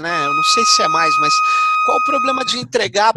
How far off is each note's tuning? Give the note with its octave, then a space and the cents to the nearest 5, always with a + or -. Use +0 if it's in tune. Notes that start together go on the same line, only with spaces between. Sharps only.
D#6 +10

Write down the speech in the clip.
né? Eu não sei se é mais, mas qual o problema de entregar